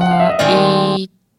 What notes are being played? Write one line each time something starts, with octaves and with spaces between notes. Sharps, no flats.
F#5
F5
E5
D#5
D#3 G#3 C4 F4 D5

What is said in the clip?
I